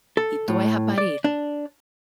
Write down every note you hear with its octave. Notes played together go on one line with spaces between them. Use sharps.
A4
A2
D5
D4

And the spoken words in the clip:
y tú vayas a parir,